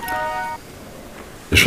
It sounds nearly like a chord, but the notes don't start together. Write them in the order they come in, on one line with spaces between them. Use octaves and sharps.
A#5 F#5 D#5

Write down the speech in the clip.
és